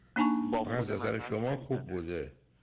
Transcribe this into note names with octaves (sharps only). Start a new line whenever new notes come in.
A#3 D4 D#4 G#5 A5 C#6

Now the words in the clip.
با آقا، از خود نظر من شما خوب بوده.